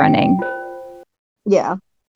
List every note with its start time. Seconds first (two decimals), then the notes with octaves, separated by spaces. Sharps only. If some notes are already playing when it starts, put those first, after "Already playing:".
Already playing: G5
0.39 F4 C5